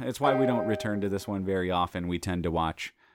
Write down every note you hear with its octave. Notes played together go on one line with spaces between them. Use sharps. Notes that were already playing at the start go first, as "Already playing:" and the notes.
G4 G#4 D#5 G5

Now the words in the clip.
It's why we don't return to this one very often. We tend to watch